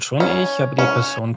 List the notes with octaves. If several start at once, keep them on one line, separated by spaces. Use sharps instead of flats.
C#4
C#4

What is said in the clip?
schon ich, aber die Person